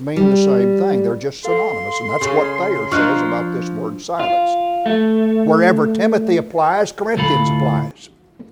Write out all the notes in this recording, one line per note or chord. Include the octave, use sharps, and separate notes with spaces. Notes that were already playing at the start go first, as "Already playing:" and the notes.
G3
A4 F5 C6
C#3
F3 D4 D#4 C#6 F6 F#6
F4
A3
D2 A2 A3 F4 A4 B5